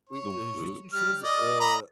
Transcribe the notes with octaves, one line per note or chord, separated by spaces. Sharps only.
C#5
G3 F6
D5 D#5
D#5 A#5 B5